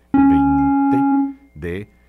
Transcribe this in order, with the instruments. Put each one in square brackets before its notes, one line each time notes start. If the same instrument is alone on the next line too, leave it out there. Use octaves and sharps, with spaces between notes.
[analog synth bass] C#4